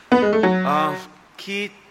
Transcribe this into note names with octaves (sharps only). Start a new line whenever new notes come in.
B3
G#3
A3
F#3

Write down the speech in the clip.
ah, que